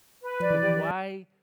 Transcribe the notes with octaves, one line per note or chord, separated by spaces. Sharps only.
B4
F3 D5
E3
G4